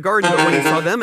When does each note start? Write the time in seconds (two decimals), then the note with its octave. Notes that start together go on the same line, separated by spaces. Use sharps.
0.23 F3
0.37 D#3
0.51 C#3
0.65 D#3